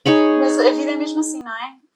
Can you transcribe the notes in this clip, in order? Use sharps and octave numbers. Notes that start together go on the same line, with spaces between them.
D#4 G#4 C#5 B5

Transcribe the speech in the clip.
Mas a vida é mesmo assim, não é?